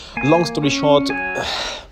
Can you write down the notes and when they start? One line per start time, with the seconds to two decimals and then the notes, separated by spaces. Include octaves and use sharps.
0.17 A#3 G#5
0.63 C#4
1.10 F#3 G#5